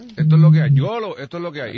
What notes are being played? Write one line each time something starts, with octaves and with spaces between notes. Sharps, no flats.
D#3
C#3